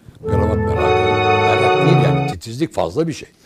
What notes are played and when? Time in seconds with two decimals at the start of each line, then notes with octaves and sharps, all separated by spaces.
0.23 E2 G#2 B2 A4
0.77 G#2 D#3 F#3 F#4 F#5 D#6
1.74 C#3 E3